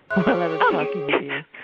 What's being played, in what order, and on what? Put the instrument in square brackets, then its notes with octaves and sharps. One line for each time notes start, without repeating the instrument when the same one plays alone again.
[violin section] G4 C#5 [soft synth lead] G#4 [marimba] E5 C6 F#6